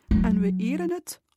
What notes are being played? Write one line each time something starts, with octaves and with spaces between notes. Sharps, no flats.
F#3